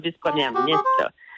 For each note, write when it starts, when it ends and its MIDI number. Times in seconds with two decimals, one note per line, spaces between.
0.25 0.36 62
0.38 0.50 82
0.54 0.66 66
0.54 0.66 67
0.71 0.80 67
0.71 0.80 68
0.71 0.80 85
0.85 1.00 72